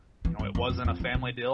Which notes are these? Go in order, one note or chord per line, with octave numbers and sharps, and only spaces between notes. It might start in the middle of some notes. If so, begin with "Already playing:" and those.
E3
G2
F2
F2
F2
E3
C3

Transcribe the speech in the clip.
you know, it wasn't a family deal.